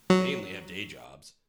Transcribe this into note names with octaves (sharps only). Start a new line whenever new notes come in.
F#3